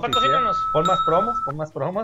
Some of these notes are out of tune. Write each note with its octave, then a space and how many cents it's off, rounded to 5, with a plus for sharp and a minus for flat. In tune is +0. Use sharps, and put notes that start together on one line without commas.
E6 -20
E6 +0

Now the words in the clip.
patrocínanos. Pon más promos, pon más promos.